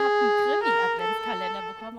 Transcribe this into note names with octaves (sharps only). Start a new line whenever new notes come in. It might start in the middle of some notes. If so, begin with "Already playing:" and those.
Already playing: G#4
A#4
A4